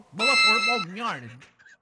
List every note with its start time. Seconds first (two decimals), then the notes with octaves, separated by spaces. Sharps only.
0.20 E6 C7